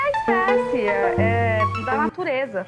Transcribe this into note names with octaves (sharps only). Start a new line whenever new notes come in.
A5
A#3
B4
A#4
F4
G2
C#6
E6
A3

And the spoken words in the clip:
É espécie, é, é da natureza.